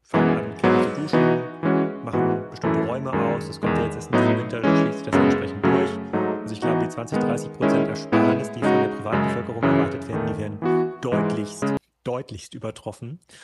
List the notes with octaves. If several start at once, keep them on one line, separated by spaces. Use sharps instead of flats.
F#2 E3 G#3 B3
G#2 F#3 B3
E3 B3 D#4 F#4
E3 G#3 C#4 F#4
G#2 E3 B3 F#4
F#2 E3 A3 E4
F#2 D#3 G#3
E2 D#3 G#3
A2 F#3 B3 D#4
E3 G#3 C#4
F#2 C#3 G#3 B3
F#2 C#3 F#3 A3 C#4
G#2 F#3 A3 D#4
E3 B3 D#4 F#4
D#3 G#3 B3
D#3 G#3 C#4 E4
A2 G#3 B3 E4
C#3 G#3 D#4 F#4
F#2 C#3 G#3
F#2 C#3 E3
E2 D#3 A3
E3 B3 F#4
G#2 E3 G#3
C#3 G#3